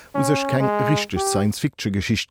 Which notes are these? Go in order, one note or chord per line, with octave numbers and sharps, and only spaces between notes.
C#4
G#3
G4